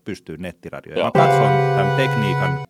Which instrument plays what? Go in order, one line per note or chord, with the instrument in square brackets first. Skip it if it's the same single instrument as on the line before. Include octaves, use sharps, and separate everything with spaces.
[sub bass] C#3 [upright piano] G4 [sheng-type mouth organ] B4 F#5 [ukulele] C5 F5